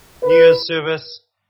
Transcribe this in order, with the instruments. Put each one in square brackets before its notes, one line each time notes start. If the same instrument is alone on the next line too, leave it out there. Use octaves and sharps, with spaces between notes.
[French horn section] B4